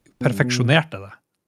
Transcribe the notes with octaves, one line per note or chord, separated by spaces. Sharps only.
B2
G2
B2